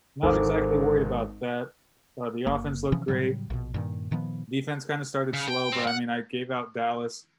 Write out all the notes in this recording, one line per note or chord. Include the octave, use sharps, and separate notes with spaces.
G#1 G#2 A4 C5 D6
F#1 A#3
C3 E3 F3 C#4
A2 C#3 F#3 G3
A#1 B2
G2 A#2 D#3
A#2 D#3 F3 B3
C#3
G5
G#2 C4
F#5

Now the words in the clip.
not exactly worried about that. Uh, the offense looked great. Defense kind of started slow, but I mean, I gave out Dallas.